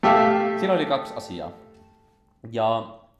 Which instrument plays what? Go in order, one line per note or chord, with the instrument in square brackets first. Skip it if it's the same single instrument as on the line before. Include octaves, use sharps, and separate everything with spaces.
[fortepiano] A3 G4 E5 F5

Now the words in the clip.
Siinä oli kaksi asiaa. Ja